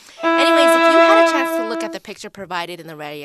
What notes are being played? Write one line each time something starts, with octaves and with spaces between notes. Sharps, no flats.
E4 E5